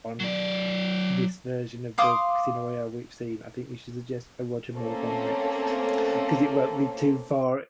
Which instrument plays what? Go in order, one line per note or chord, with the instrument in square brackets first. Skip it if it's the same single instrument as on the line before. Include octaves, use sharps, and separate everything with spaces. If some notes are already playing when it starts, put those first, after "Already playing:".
[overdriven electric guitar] F#3 D5
[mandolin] F5 C6 D6 D#6
[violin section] A3 A#3 C4 C#4 A4 C#5